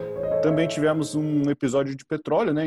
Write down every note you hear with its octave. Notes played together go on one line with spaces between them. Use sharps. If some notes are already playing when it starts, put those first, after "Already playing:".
Already playing: A2 E3 G#4 C5
C#5
D#5
A4 C#5
C#5 E5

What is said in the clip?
Também tivemos um episódio de petróleo, né?